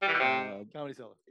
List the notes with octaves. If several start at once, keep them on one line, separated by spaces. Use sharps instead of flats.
G3
E3
B2
C3